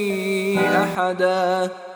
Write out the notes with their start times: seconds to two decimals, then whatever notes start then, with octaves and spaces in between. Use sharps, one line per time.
0.10 D#5
0.55 F3 G3 G#3 B3 D#4 B4 G#5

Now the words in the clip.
أحدا